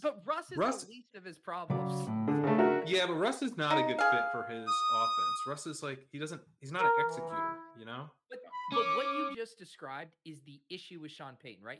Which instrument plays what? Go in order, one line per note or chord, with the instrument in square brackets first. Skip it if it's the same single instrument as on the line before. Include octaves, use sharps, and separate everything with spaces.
[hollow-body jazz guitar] C#3 F#3 D5
A2
[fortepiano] D3 [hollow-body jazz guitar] D4 G#4
[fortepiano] C#3 A3
F#4 A#4 E5
[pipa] D#4
G#4 F5
[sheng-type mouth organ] D#6
[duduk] A#4
A#4
E3
E4
[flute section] B5
[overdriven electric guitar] C#4 [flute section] D6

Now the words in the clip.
But Russ is Russ- the least of his problems. Yeah, but Russ is not a good fit for his offense. Russ is like he doesn't. He's not an executor. You know. But but what you just described is the issue with Sean Payton, right?